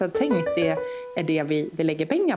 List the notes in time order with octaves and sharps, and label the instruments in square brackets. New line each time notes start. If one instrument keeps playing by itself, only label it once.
[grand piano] A4
B4
D5
C#5
B4